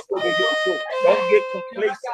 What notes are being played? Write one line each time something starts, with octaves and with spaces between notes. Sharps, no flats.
D#5
C5